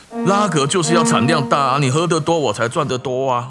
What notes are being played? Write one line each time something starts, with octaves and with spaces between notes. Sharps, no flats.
A#3
A#3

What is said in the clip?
拉格就是要产量大啊，你喝得多我才赚得多啊。